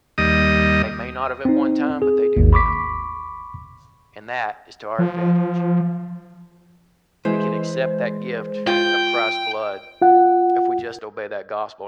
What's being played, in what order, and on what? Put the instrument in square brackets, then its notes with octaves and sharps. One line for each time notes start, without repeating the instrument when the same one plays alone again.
[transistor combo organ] D#2 G3 D#5 D#6
[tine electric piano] C4 D#4
G#4
G#1 D#2
B5 C#6 D6 B6
[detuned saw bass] F3
[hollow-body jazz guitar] E3 [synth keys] G#3 C5
[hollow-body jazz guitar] F4 [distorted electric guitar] G5
[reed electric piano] F4 F#5